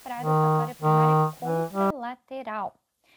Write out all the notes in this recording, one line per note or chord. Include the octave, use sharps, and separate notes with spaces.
D#3
D#3
E3
G3